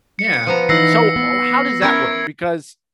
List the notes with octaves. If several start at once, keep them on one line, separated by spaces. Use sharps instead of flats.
C#7
F3 B3 A#5
E3 D#4 F5 F#5 E6 A#6 C7
B3
C#4 E4 A#4 G#6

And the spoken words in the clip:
Yeah. So oh, how does that work? Because